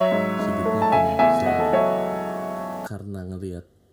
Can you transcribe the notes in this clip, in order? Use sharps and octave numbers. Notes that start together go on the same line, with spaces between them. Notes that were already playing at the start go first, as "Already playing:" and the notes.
Already playing: F#3 C#5 E5
G#2
G#2
A3
A5
C#3 E5 G#5
E2 E5 G#5
E2 D#5 F#5
A4
F#3 C#5 E5